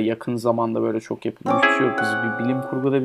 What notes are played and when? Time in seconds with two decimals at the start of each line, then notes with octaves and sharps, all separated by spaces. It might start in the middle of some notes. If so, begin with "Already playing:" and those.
1.46 C4 C#4 D6
1.63 E4 G#4
1.98 F#5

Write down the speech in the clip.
yakın zamanda böyle çok yapılmış bir şey yok. Biz bir bilim kurguda